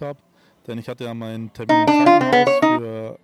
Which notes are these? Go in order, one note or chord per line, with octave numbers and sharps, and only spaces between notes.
D#4
D4
F4
C4
B3
C#5
D#4